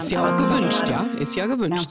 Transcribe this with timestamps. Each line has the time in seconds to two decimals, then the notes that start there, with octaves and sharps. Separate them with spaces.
0.16 C4
0.24 F3 A#3
0.43 C4
0.62 G#3 A#3 C4 D#4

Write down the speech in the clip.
Ist ja auch halt gewünscht, ja, ist ja gewünscht ja.